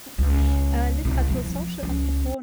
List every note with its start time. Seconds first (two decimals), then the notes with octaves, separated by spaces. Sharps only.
0.18 C#2
1.05 C2 C3
1.30 F3
1.83 C#2